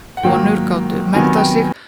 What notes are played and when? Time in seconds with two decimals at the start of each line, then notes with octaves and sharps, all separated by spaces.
0.17 F#5
0.23 G#2 D#3 F#3 A#3 G5
1.14 C3 D#3 F#3 B3 G#5
1.37 G5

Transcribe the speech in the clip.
Konur gáttu mentað sig,